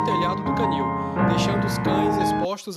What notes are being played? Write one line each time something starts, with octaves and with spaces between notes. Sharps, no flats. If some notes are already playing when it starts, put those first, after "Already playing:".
Already playing: G#2 D#3 G3 A#5 C6
C6
F2 C#3 G#3 C6
A#5
C6
C2 A#2 F3
D#2 D#3 G#3
G#5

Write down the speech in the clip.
telhado do canil, deixando os cães expostos